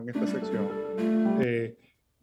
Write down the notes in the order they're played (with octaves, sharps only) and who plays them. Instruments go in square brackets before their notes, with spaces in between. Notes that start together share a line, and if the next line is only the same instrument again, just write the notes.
[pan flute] A3 [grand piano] D4
[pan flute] G3
[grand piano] A4
[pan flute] G3
[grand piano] A4
[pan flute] A3 [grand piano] F4
[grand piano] G3